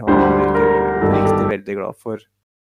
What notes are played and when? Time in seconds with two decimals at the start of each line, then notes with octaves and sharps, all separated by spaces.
0.07 D2 D3 G3 C5
0.55 A#4
1.02 G1 G2 D#3 A4
1.13 G4
1.25 A4